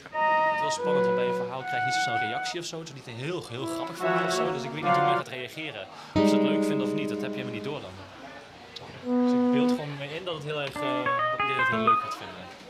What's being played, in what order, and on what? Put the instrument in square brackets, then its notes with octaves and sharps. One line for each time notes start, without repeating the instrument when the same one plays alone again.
[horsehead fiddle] D#5 A#5
F#3 B4
F#5
[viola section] E4
F3 F#4 C#5 E5 F#5
A#3
F3 F#3 D5 F5 F#5 C6
[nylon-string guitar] G3 G#3 D#4
[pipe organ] B3
[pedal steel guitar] D4
C#5
D#5
G#4
C5
A3
D#6
D#6